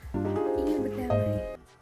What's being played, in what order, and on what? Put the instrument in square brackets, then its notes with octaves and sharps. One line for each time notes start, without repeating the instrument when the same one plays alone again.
[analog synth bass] G2 [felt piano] D4 F4
[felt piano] D#4 G4
F4 G#4
G#4 C5
[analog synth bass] G#2
[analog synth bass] G#2 [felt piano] C5 D#5
[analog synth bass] G#2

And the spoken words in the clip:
ingin berdamai